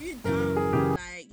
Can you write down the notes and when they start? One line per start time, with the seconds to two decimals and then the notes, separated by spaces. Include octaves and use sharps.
0.24 F#2 C#3 E3 A#4
0.40 A#4
0.57 G#4
0.73 C#3 E3 G4